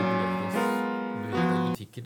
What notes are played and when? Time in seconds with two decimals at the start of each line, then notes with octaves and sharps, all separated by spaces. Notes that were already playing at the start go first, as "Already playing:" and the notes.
Already playing: A#2 F#3 C#4
0.54 G#3 B3 F4 A#4
1.33 F3 B3 F#4